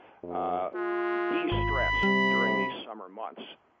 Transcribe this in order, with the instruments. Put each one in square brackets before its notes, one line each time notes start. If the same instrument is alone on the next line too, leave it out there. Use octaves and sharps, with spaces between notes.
[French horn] F2
[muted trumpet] G#3 [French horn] F4
[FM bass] G#1 [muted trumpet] B5
[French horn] C3 [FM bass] G3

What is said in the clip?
uh, de stressed during these summer months.